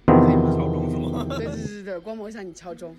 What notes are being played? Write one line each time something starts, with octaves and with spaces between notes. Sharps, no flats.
E2 C3 D#3 F3 B3 C4